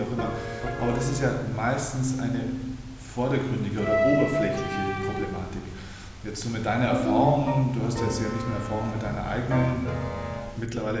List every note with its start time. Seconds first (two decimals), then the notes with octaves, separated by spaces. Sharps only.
0.18 G#1 A#3 F4 G#4 C#5
0.63 G1 B2 C#4 F4 F5
1.94 C4
3.82 E5
4.55 G4
6.89 C4 D5 D#5 F#5
7.02 C4 E4
7.24 C#3
7.46 C4 D5 A#5
7.96 D#1 G#2 D3 C4 E4 A#4
9.04 E1 C#3
9.51 E2 A2 F3 G#3 E4 G4 D5 D#5
9.85 A#2 G#3 A4 B4